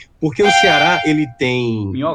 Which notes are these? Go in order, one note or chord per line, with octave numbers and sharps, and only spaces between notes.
F5 G5